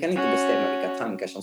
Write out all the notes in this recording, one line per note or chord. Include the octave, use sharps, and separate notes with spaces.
C#4 F#4